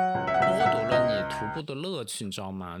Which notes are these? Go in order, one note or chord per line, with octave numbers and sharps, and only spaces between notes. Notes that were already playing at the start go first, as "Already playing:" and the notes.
Already playing: F#3 F#5
C#2
E5
F#5
C#2 E5
F#5
C#2 E5
C#2 D#5